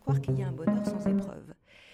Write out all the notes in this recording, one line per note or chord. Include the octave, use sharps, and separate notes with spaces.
C#3
C3
G#3
G#3
G3